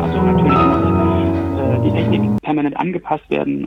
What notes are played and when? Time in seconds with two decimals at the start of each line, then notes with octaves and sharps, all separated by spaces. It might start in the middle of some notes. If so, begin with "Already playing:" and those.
Already playing: E2 B3
0.14 F#3
0.35 E2
0.49 E6
0.56 E4 D#6
0.79 F#2
0.99 E4
1.21 C#4
1.43 C#4
1.64 A#2
1.85 G#2
2.08 G#2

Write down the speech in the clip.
Also natürlich muss die Technik permanent angepasst werden.